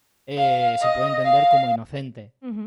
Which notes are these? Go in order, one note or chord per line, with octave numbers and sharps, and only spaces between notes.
F5
D#5
F5